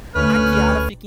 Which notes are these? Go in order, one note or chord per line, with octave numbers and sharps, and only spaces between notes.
D2 A3 C#4 B4 F6